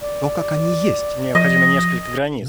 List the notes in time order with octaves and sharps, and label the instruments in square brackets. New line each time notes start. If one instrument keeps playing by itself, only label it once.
[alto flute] D5
[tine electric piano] F3 [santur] D#5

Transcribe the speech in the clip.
то, как они есть. Необходимо несколько границ.